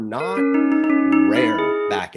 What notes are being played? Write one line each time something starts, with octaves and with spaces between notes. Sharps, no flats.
A#4
C#4
D#4
D#4
D#4
C#4
D#4
E4
G#4